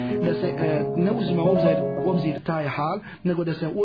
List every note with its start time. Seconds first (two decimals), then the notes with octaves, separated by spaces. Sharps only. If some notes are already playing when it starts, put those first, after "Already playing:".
Already playing: B2
0.09 G#3
0.26 G#3
0.42 C#3
0.60 C#3
0.76 G#3
0.95 G#3
1.11 C#3
1.28 C#3
1.44 F#3 C#5
1.55 E5
1.62 F#3 C#5
1.80 C#3
1.97 C#3
2.13 F#3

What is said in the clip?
da se e, ne uzima u obzir, obzir taj hal, nego da se